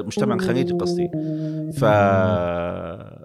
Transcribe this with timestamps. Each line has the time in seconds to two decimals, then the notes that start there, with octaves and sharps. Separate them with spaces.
0.17 G#3
0.33 F#3
0.48 F3
1.13 D#3
1.77 C#3
1.93 G#2